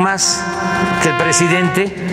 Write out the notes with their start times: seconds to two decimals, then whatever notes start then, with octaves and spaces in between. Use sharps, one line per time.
0.23 F4
0.55 F4
1.51 F#4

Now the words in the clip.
más que el presidente,